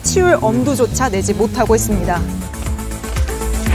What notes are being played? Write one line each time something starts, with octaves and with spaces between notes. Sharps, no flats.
E2
A#2
C3
G#2
D2
G2
G#3
B1
A2
G#1
F#2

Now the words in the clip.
치울 엄두조차 내지 못하고 있습니다.